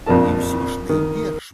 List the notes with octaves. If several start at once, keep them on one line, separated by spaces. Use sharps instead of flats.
A#1 F2 C3 D4 A#4 A5
D#3